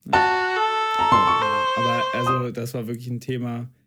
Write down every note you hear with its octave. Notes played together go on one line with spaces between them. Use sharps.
F#4 A5
A4
A#5
C6
C#6
C5
D#6